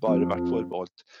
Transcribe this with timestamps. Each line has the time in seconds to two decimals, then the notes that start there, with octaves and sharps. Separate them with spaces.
0.07 F2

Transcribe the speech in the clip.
bare vært forbeholdt